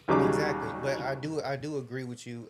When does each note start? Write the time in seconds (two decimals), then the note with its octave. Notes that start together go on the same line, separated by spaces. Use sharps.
0.08 D#2 C#3 F#3 G3 D#4 D6